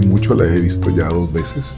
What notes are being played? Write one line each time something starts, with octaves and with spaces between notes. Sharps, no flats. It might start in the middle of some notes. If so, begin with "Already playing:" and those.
Already playing: A2
F#2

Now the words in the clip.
mucho, la he visto ya dos veces.